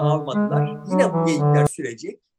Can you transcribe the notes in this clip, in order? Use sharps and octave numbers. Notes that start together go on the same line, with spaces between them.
D3
G#3
D3
F#3
E3
D3